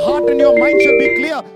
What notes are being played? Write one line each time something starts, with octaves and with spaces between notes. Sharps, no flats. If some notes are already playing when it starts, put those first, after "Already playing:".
Already playing: D5
F4
A#4
D5
E4 C7
G4
D7
A#4
F4 C7